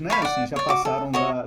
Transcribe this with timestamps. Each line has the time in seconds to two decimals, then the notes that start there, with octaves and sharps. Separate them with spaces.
0.10 C#5 F5 B5
0.22 D5 F#5
0.56 C#5 D5
0.69 F#4 D6
0.85 A4
1.14 F#4 C#5 D#5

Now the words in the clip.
né? Assim, já passaram da,